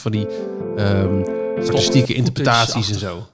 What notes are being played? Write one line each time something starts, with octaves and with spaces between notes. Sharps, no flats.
A3 C4
G3 B3
F3 A3
F3 A3
A3 C4
A3 C4
F3 A3
A3 C4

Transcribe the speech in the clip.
van die ehm, artistieke interpretaties en zo.